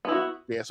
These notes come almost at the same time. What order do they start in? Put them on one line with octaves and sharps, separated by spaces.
B3 E4 F#4